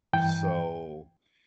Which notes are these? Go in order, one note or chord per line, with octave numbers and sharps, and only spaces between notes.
G2 E3 G5